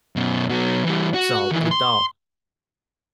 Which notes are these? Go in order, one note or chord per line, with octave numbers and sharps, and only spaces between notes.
F#2 B2
B2 F#3
E3 G3
F#4
D#3 E3
C6